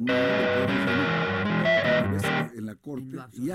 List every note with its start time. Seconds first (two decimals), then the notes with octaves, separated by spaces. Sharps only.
0.09 G2 B4 D#5
0.28 G3 C#4
0.48 G2
0.68 G3 C#4
0.87 G2 A#4 C#5
1.06 E3 G#3
1.26 G2
1.45 E3 G#3
1.65 G2 C#5 E5
1.77 C#5
1.84 D#3 G3 A#3 B4 D#5
2.04 G2
2.24 D#3 G3 A#3 C#4 G4 A#4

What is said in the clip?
No, del Poder Judicial no. No, no, porque ves en la Corte, En y, absoluto.